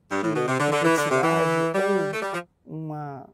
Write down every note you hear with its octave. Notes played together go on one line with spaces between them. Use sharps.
G2
A2
B2
C3
D3
D3
E3
D3
C3
E3
G3
A3
G3
F3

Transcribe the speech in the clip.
de complexidade ou uma